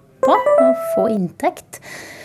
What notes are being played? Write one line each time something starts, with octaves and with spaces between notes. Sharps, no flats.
C5
B5
D5
E5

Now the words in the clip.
på, og få inntekt.